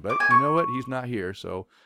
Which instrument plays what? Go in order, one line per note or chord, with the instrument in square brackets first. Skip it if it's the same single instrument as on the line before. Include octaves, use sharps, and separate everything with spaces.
[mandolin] D6
G#5
C#6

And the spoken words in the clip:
But you know what? He's not here, so